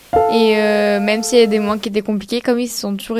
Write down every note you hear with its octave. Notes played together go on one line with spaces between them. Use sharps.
A4 F5